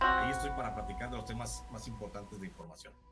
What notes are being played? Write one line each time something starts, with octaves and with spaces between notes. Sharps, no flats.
C4 F#4